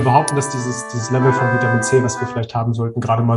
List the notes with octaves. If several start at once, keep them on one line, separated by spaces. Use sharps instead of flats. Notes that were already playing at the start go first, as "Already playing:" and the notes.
Already playing: D5
E4 G4
A3
E4 G4
A4
B4
B3 C5
E4 G4
B3 B4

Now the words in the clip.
behaupten, dass dieses, dieses Level von Vitamin C, was wir vielleicht haben sollten, gerade mal